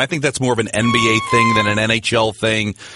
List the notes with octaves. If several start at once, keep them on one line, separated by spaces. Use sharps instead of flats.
C#6
C6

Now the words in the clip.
I think that's more of an NBA thing than an NHL thing.